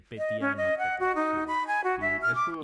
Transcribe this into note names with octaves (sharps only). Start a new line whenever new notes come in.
D#5
C#4
D#5
F#5
F#4
D#4
B5
G#5
F#4
E5
F6
D6